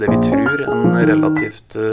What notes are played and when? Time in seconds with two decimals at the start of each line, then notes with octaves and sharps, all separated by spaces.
0.07 A#1
0.32 C#4
0.46 F6
0.67 G#4
0.84 F3
1.01 D#3
1.37 B6